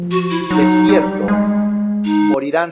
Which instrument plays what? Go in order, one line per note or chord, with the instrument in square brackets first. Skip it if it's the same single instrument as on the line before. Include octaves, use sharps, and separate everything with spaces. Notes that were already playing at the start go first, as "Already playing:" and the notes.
Already playing: [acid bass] F3
[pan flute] F#4
E4
[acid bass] F#3 [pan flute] D#4
[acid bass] G3
G#3
[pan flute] D#4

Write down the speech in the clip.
De cierto morirán.